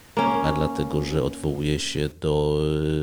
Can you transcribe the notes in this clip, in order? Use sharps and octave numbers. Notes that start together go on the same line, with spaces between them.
A#3 C#4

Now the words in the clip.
Dwa, dlatego, że odwołuje się do